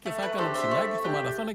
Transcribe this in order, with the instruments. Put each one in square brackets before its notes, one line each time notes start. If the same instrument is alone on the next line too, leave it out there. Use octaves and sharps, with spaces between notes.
[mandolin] A3
B4
D4 G4 A4 C5
C5 E5
A3
D4 G4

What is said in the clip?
και θα έκανε ο Ψινάκης στο μαραθώνα